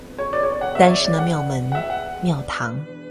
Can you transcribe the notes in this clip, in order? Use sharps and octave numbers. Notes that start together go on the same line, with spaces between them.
C#5
D5
C#5
D5
F#5
E5
C#5
D5
D5
F#5
F#5
E5
F#5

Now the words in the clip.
但是那庙门、庙堂、